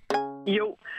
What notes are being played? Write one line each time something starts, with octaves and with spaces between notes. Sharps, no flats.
C#3 G#5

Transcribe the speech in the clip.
Jo,